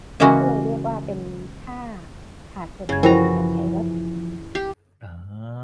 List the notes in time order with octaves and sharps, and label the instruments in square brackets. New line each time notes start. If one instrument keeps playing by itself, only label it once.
[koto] C#3 E3 G#3 A#3 C#4 F#4
[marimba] F#2 G#6 [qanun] C#3
[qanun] E3 F#4 A#5 [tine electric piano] F3 [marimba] A#4 C5 G5
[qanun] G4